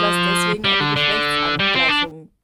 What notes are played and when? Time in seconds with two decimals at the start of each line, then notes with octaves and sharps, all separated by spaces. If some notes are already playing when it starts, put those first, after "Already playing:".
Already playing: F3
0.64 G3
0.80 D3
0.96 D3
1.59 G3
1.75 C4
1.89 D4